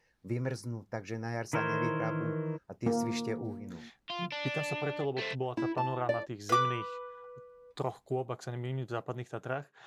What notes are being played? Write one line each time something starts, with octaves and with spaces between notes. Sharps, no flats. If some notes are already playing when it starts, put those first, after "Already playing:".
D#3 E3 A#4 C5 C#5
A#3
F4
D4
A3 C4
E4
A5
D5
B4 D6